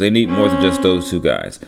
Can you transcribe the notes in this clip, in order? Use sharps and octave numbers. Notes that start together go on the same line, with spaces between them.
C4 C#4